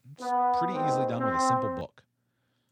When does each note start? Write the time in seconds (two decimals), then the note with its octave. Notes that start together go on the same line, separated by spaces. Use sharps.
0.21 B3
0.69 G#1 G2 D#3 C4
1.19 C4